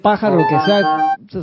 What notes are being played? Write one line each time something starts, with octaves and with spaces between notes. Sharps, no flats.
C#3
A5
D#3
G6
D#3
G5